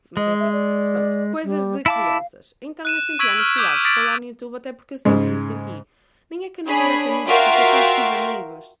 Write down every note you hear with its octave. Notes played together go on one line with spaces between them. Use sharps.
G#3 D#5
E5
D5
G3
E4 F5 A5 D6
F#6 D#7 E7
C#6 E6 G#6 B6 D7 F#7
F6 D#7
D6 D#6 G6 G#6
D#6 A6 B6 D7 F#7
G#2 C#3 G#3
D4 G#4 C#5 B5
F4 F#4 A#4 E5 F5 G5